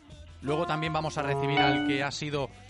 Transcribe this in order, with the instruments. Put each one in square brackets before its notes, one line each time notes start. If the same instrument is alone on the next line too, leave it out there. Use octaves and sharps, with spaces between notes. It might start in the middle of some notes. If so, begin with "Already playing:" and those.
[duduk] F4
C#3
[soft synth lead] D4 [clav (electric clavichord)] F#5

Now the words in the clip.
Luego también vamos a recibir al que ha sido